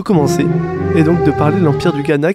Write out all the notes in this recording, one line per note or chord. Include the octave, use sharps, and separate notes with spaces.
F#2 C#3 E3 F4
F2 C#3 E3 F#4
F#2 C#3 E3 G4
E2 C3 E3
A2 E3
D#2 D3 G#4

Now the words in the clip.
commencer et donc de parler de l'Empire du Ghana,